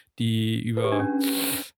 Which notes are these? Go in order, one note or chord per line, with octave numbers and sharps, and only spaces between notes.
B4
G4
D4
C#4